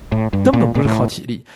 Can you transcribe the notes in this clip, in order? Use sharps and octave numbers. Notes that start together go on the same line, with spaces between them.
A2
G2
A#2
A#2
A2